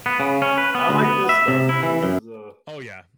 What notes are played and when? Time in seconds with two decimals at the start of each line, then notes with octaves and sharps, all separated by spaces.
0.06 B3
0.20 C#3
0.42 C#4
0.58 B4
0.75 B3
0.89 D2
1.04 B3
1.29 E5
1.48 C3
1.69 E4
1.83 E3
2.03 F#2